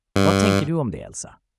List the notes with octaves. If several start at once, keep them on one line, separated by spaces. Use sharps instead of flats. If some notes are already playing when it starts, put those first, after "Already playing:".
G2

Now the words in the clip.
Vad tänker du om det, Elsa?